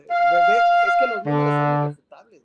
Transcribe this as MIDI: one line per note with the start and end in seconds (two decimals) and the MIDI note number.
0.11 1.15 77
1.27 1.84 50